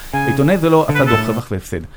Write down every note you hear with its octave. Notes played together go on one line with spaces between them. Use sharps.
C#3 G#5
D3
B4
C#3
A4
G#2
A2